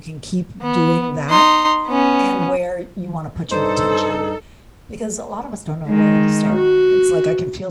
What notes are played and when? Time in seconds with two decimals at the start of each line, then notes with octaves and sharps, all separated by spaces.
0.62 B3
1.30 D#4 C6
1.87 B3 C#4
3.52 G2 D#4 A4 C5
5.87 D#3 G#3
6.54 F#4